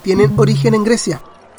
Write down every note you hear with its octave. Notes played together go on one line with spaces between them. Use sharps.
B3
C#3
G#3
C#3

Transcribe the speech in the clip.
tienen origen en Grecia